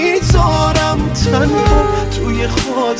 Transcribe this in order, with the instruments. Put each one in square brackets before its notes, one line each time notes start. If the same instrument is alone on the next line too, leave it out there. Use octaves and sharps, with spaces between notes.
[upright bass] D#2 A#2
[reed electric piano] C2
[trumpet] G#4